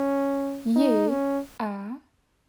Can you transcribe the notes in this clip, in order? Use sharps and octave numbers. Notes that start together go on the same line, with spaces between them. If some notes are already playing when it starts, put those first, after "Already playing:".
Already playing: C#4
D#4
C#4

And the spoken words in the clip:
J A